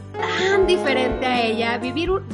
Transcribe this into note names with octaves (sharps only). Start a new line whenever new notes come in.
G#4
F3 F#4 A4
G#3 F4 G#4
G#4
A3 D4 F#4
F4
B3
G#3
F4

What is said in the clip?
tan diferente a ella, vivir